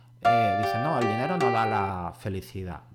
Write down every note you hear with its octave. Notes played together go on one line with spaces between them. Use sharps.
D5 F5
G4
G4
G4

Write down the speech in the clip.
eh, dicen, no, el dinero no da la felicidad.